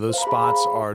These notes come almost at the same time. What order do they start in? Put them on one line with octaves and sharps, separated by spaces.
C5 F5 A#5 B5 G#4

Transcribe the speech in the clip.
those spots are